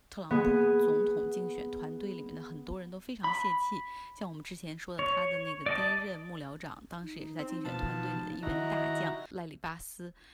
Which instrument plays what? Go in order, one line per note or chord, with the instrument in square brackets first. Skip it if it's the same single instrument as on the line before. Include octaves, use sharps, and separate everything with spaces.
[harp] B3 G#4
[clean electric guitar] B5
[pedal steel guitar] C#5
D5 D#5 A5
[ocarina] D#4
[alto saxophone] C4
[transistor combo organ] B2 F3 [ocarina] D#4 [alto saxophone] A5
[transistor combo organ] D#3 F#4 A#5 [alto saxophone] E4 [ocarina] D#5